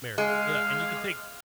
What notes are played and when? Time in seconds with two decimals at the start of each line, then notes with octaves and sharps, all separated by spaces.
0.18 G#3 F5